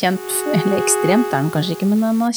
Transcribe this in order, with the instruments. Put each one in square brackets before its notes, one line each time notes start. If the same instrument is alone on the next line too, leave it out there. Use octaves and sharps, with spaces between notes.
[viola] F#4 G#4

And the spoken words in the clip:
kjent, eller ekstremt er den kanskje ikke, men den er